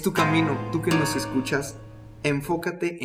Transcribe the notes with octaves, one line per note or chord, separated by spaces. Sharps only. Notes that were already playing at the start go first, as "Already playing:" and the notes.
A2 G#3 B3 F4 C5 D#5
D#4 C#5 D5 F#5 A5